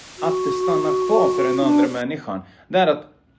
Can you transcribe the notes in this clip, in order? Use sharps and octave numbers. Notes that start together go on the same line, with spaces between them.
F#4
D4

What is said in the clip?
att det stannar kvar för den andra människan, det är att